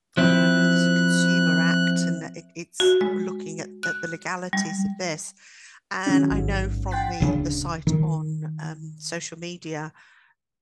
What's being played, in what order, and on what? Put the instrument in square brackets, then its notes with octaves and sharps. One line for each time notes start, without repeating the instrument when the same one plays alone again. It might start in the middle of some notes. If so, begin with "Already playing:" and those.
[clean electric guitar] F3 C4 E4 [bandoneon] F#6
[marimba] F#4
G#3
F#6
G3
[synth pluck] D#3 F#3 G#3 C#4
A1 G#2
F#5 G5 C6 F#6 A6 B6
[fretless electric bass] D1 C#3 D4
D#3